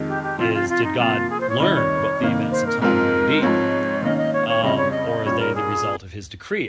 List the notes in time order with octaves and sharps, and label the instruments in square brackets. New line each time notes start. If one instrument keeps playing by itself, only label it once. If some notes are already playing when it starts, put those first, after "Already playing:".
Already playing: [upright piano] F2 D#3 G#3
[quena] G4
G4
[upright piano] C3 F3 C4 [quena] F4
[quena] F4
F4
D#4
[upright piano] C3 F3 A#3 [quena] F4
[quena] G#4
C5
C#5
[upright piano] F2 D#3 G3 [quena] D#5
[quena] C#5
[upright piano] C3 D#3 A#3
[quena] C5
A#4
[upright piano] G#2 F3 C4 F4 [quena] A#4
[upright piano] G#2 F3 C4 [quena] C#5
[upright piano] D#3 A#3 C#4 [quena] D#5
[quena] D#5
C#5
C#5
[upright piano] F2 C#3 G3 C4 [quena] D#5
[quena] C#5
D#5
[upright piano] A#2 G3 C#4 [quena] C#5
[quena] A#4
G#4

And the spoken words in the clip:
Is did God learn what the events in time are going to be? Um, or are they the result of his decree?